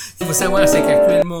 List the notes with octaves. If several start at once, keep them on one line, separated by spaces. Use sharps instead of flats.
F#3 D#5 B5
B3 G4 D5
D#4
G3 A3 C#4 D4
C4 F5
D4 F5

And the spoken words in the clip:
Ce qu'il faut savoir, c'est qu'actuellement,